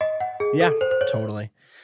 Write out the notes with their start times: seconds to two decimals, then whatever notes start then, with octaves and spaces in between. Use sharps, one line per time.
0.01 D#5
0.20 F#5
0.40 G#4
0.61 A4
0.81 C5
0.91 C5
1.01 C#5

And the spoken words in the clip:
Yeah, totally.